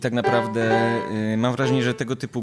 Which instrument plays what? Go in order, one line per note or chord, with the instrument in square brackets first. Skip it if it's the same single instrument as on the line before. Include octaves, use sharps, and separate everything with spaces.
[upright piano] G3 G4
F#4
G3 G4
A3 A4